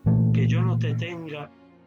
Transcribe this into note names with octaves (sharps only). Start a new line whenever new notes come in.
A#2 E3 A3